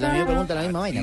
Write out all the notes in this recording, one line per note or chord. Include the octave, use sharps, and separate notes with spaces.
D4
F4
C4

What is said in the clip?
también me pregunto la misma vaina.